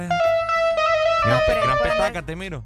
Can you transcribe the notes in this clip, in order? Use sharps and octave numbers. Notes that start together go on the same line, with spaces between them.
F5
E5
E5
D#5
E5
D#5
E5
D5
D#5
D5
D#5